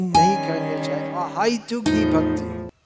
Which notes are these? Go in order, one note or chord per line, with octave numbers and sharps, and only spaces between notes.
D#3 G3 C#4 G#5
E2 A2 F3 D#4